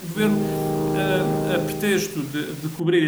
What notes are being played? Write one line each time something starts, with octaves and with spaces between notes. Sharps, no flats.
B1 D#3 G#3 G4